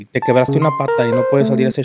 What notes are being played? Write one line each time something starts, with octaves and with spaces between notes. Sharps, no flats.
A5
C#3
C6
A#4
C5
A3